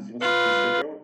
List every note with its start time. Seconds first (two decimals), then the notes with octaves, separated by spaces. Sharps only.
0.21 F4 B4